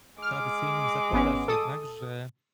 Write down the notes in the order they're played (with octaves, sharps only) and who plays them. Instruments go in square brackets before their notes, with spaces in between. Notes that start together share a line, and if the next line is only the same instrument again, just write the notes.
[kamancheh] G#3 D6 [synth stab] F6
[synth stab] G#1 B3 C#4
A4 D#6